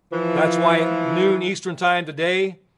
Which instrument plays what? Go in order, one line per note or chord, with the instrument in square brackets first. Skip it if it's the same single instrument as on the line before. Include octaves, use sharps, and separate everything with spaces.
[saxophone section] E3 F3